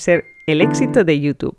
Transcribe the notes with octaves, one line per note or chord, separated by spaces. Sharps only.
C7
D3 E3 B3 D4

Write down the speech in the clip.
ser el éxito de YouTube.